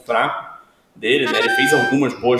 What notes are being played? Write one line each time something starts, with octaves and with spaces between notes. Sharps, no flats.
D#4
G4
A#4
G5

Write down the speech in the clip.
fraco dele. Né? Ele fez algumas boas